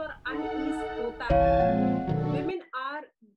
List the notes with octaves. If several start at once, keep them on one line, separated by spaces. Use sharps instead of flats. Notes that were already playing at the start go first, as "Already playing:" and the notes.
D#4 A4 F#5
G1 C2 E3 C#5 F5 G#5 A5 A6
A#2 F3 G#3 C4 F#5
B2 D#3 F#3 D4 F#4 A4